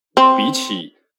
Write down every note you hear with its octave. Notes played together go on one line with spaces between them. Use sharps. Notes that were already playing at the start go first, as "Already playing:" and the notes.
C4